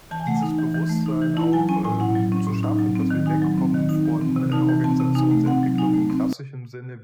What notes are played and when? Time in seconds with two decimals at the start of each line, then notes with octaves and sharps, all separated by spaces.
0.11 E3 A5
0.20 G#5
0.27 A3 F#5
0.36 G#5
0.43 D#4
0.59 E3
0.75 E3
0.89 A3
1.06 D#4
1.22 E3
1.37 E4 A5
1.53 F#3 G#5
1.69 C#4 G#5
1.85 A2 G#5
1.95 G#5
2.00 E4 F#5
2.15 F#3
2.32 C#4
2.47 A2
2.63 D#4
2.79 F#3
2.95 C4
3.10 D#3
3.26 D#4 G#5
3.42 F#3
3.58 C4
3.74 D#3
3.89 D#4
4.06 E3
4.21 C4
4.36 C3
4.52 D#4 A5
4.68 E3
4.84 C4 A5
5.00 C3
5.15 D#4 G#5
5.31 A3
5.46 C4 F#5
5.63 F#3
5.78 D#4 G#5
5.94 A3
6.10 C4